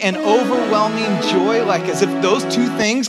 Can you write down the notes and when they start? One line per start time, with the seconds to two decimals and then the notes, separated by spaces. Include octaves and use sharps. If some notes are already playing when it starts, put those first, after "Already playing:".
0.13 D#4 D#5
0.23 C#4 C#5
0.32 B3 B4
0.43 D#4
0.53 E3 E4
0.63 D#4
0.73 E3 E4
0.83 G#3 G#4
0.93 A3 A4
1.03 B3 B4
1.13 A3 A4
1.23 D#4
1.33 C#4
1.43 E3 E4
1.54 F#3 F#4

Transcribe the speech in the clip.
and overwhelming joy, like as if those two things